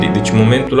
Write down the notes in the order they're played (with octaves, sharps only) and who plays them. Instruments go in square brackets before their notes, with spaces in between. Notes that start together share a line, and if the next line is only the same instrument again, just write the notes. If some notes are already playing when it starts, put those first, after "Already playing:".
Already playing: [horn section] F3 A3 C#4 [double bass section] F#3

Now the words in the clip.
Deci în momentul